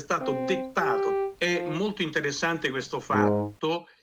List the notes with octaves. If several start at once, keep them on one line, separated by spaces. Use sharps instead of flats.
C4
G4
F3
G#2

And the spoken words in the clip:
stato dettato. È molto interessante questo fatto